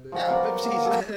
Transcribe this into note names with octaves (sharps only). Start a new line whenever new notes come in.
F3 F4 F#4 G#5
F#3 B3 A#4 D5
A#3
A4 A5